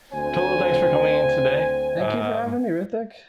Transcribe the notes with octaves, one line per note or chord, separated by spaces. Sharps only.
D2 C4 C5 G#5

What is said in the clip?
Tolu, thanks for coming in today. Thank you for Um, having me, Ritik.